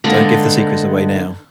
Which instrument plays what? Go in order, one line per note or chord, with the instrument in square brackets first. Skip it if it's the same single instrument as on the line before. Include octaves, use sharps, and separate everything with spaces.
[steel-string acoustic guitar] D3 G#3 A#3 B3 D4 D#4